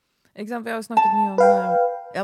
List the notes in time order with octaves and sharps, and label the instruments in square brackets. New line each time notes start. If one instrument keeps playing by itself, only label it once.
[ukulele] A5
[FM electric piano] B4 F5 G5